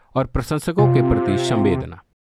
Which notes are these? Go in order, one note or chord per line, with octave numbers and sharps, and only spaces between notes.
C3 F4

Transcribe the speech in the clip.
और प्रशंसकों के प्रति संवेदना।